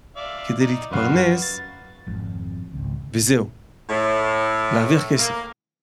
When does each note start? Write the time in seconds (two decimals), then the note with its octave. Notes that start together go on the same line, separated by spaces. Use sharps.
0.17 D5 E5 F5
0.60 D#4 D5
0.91 F#2 F4 F#4 B4 F5
1.42 A6
2.07 G#1 F2
2.74 G#1 C#2
3.89 A2
5.18 A#3